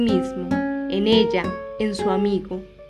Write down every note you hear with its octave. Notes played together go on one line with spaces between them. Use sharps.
C4
C#4
A#4
C#5
G#4